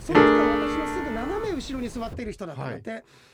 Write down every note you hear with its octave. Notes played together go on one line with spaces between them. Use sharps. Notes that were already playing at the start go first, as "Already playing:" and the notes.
A3 D4 G#4 A#4